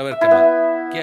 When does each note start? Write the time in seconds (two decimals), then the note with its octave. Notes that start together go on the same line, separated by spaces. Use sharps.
0.11 E5
0.21 E4
0.31 B3